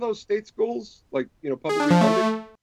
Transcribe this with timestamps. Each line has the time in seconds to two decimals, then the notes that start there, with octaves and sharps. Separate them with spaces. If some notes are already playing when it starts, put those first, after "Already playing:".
1.69 G#4
1.80 D4
1.90 F3
2.01 A3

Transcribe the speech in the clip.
those state schools like you know publicly funded?